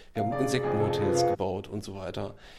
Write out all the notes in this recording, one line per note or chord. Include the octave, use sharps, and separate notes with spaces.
F1 F5
C#3 D5
C#3
F2 G#4
C#3 A4
F3
B4
C#3 F5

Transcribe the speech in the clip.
Wir haben Insektenhotels gebaut und so weiter.